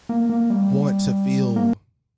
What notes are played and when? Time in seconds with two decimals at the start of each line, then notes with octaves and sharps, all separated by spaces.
0.09 A#3
0.30 A#3
0.50 G3
1.56 A#3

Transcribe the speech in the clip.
want to feel